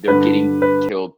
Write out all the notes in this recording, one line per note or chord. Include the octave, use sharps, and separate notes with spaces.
G2 D3 B4
B4